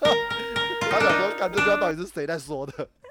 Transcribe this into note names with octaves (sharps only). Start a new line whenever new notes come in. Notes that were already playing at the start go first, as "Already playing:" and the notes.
A#4
A#4
A#4
F4
D#4
D4
D#4
D4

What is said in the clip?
他想说，看这句话到底是谁在说的？